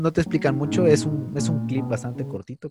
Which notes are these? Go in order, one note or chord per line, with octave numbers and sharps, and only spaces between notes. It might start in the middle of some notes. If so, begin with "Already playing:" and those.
F#3
D#3
G#2
A#2
G#2
G#2
A#2
B2
C#3